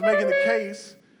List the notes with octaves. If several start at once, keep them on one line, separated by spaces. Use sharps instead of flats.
E5
D5
C5
C#5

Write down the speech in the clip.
making the case